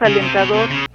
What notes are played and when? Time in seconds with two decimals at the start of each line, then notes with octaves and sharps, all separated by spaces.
0.05 C#3
0.21 C3
0.37 B2
0.54 C3
0.70 C#3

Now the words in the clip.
alentador,